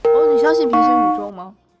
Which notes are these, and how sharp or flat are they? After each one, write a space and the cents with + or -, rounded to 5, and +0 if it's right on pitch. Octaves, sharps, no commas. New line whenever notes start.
A#4 +0 G5 +0
D#4 +0 F5 +45 C#6 +10